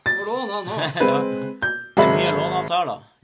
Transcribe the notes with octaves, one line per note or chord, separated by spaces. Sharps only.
A6
G#3 C4 B4
G6
G#1 F#3 G#3 F#4 E5 B5